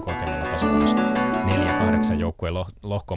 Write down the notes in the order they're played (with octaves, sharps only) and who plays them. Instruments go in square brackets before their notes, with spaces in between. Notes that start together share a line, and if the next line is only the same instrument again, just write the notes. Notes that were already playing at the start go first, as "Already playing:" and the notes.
Already playing: [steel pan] E4
[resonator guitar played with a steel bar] B2
F#3
B2
[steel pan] A3 [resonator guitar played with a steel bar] D4
[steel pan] A3
[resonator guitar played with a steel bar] B2
[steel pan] B3
[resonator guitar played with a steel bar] F#3
B2
[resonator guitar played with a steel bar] B2 [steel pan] E4
[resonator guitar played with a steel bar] F#3
[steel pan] D4
[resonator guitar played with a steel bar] B2
[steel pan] A3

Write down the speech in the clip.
korkeammalla tasolla olisi neljä, kahdeksan joukkueen lohkoa.